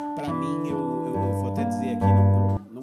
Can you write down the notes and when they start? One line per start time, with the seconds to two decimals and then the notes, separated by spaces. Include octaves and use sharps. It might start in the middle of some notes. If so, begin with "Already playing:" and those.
Already playing: D4
0.27 E3
0.70 D4
1.14 G2
1.57 A#3
2.01 G2